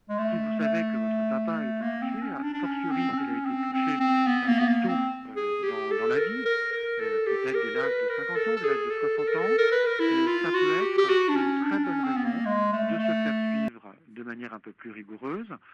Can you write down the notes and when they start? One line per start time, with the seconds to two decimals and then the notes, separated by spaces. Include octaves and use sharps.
0.09 G#3
0.18 A3
0.59 A3
1.82 A#3
2.02 C4
2.23 C#4
2.43 D4
2.54 D4
2.64 C#4
2.91 C4
3.13 C4
3.18 C#4
3.46 C4
3.73 C4
4.00 C4
4.27 B3
4.47 A#3
4.59 B3
4.68 A#3
4.88 C4
5.36 G#4
5.63 G4
5.91 A4
6.18 A#4
6.45 A#4
6.72 A#4
7.00 A4
7.26 G4
7.55 A#4
7.76 A#4
7.82 B4
8.09 A#4
8.36 A4
8.56 A4
8.64 G#4
8.90 A4
9.18 A4
9.28 A#4
9.39 A4
9.58 A#4
9.72 B4
9.86 A#4
10.00 E4
10.27 F4
10.54 F#4
10.81 G4
10.98 G4
11.09 F#4
11.28 D4
11.36 C#4
11.63 D4
11.84 C#4
12.04 C4
12.17 B3
12.25 A#3
12.45 G#3
12.73 A3
12.99 A3